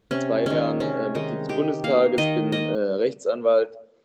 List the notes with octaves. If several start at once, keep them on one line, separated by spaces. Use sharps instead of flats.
C3 C#4
D#3 G#3 C#4
C3 C#4
D#3 G#3 D#4
D#3 G4
A#3 F5
D#3 D#5
A#3 D#5